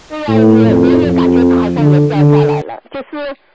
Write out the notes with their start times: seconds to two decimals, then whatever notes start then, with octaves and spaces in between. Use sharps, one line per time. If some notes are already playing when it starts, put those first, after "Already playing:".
0.28 A2
0.65 F2
1.03 F2
1.77 D3
2.14 D3